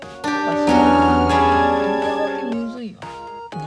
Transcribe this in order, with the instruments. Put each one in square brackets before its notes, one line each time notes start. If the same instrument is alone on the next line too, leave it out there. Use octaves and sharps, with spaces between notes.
[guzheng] D4 G4
[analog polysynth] E2 B3 F6 [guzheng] F#3 C#4 F#4
[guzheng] G3 C#4 G#4 [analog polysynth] A5 G#6